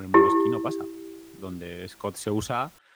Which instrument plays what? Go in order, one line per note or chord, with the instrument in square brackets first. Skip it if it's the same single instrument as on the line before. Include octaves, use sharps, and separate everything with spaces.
[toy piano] E4 G4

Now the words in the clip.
en el mundo esquí no pasa, donde Scott se usa